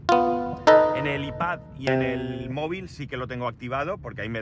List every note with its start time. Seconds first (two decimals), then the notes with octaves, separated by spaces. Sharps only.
0.09 B3 F4
0.67 D#4 A4 B4 D#5
1.87 C3